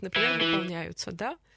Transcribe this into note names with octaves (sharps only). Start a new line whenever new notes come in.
E3
E3